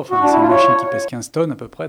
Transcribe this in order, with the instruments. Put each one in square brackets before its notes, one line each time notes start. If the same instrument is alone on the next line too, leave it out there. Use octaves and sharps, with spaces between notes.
[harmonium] F#4
D4
E4
F4
C#5